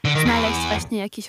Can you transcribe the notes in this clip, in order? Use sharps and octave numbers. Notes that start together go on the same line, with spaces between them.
D3
D#3
E2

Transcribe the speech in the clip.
znaleźć właśnie jakieś